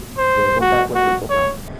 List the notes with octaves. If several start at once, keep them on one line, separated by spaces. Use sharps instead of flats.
C5
F#4
F#4
C#5